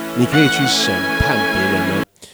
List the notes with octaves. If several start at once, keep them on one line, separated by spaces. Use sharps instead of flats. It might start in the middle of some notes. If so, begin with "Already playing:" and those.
Already playing: E3 A3 C#4
F#5
G#5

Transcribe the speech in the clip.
你可以去审判别人呢？